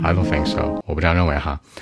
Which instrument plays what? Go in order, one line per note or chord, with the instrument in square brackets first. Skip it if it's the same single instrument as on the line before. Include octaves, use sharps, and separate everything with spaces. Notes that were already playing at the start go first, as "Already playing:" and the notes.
Already playing: [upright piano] C#3 E3
[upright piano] A3 [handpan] C4 D#4
[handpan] G#3 C4
[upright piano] D#4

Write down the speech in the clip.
I don't think so，我不这样认为哈。